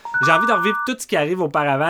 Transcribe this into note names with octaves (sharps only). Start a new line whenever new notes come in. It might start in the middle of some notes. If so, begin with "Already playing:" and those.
A#5
F#6
D6
A#5